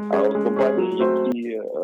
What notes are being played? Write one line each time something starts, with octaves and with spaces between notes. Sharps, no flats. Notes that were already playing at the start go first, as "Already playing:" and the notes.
Already playing: G#3
C#4 G#4
G#3
C#4 G#4
F#3
A3 C4 F#4 C5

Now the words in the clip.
А от компанії, які е,